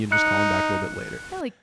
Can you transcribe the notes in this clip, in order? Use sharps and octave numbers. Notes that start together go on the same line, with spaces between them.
D#4 F#6 C#7